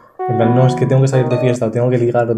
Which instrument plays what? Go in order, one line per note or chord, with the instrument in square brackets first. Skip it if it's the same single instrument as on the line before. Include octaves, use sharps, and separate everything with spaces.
[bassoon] F#4
[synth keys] E3 B3
[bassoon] D#3
[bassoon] D4 [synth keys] D#5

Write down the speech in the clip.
En plan, no, es que tengo que salir de fiesta, o tengo que ligar, o